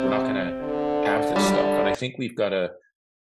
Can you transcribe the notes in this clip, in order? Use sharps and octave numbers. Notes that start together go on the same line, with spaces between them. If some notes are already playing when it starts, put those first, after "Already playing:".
Already playing: C3 C4
D3
G3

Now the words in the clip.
We're not going to have this stuff. And I think we've got to